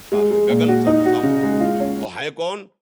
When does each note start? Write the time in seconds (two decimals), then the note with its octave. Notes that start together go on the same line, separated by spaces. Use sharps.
0.12 G#3
0.31 G#3
0.49 A#2
0.68 F#4
0.87 D#4
1.06 F#4
1.23 C#3
1.43 G#3
1.60 F4
1.80 C#4